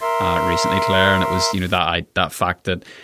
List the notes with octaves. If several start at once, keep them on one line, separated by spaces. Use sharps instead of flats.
A#4 E5 C6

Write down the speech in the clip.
uh, recently, Clare, and it was you know that I, that fact that